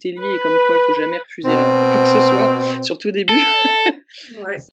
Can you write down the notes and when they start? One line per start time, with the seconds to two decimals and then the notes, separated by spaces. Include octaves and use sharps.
0.19 B4
1.44 B2 C4
3.29 A4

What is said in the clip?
est lié et comme quoi il faut jamais refuser euh, quoi que ce soit, surtout au début. ouais.